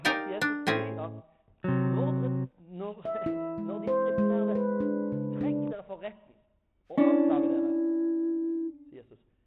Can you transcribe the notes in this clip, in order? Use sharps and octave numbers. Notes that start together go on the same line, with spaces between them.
D#4 G4 A#4 D5 F5
D4
A2 C4 C#4 G#4
C3 F#3
E5
E4
G#3
C5
G#3
B4
D4
C#3
D4
C#4 D4 E4